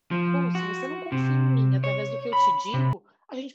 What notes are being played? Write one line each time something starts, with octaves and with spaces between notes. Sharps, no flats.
F3
F#4
C3
C#5
B5
C3